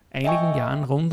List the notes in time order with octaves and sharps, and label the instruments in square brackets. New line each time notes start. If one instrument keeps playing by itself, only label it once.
[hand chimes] D#5 E5 G5 G#5 C#6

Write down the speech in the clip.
einigen Jahren rund